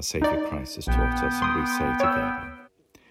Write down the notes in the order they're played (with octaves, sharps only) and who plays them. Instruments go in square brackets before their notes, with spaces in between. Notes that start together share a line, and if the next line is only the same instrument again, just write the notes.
[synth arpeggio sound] D#4 D5
[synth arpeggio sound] A#1 [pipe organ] B3 G5
[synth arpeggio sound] C6 D#6
C#5 E6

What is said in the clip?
Saviour Christ has taught us, and we say together